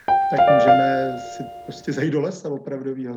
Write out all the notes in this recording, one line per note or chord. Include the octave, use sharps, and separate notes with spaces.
G5
F5
D5
F5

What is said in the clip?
tak můžeme si prostě zajít do lesa opravdovýho.